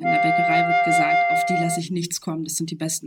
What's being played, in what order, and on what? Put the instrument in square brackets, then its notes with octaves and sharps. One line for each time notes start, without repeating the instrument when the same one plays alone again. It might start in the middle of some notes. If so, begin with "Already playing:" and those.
[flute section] G4 F5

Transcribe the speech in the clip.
In der Bäckerei wird gesagt, auf die lasse ich nichts kommen, das sind die besten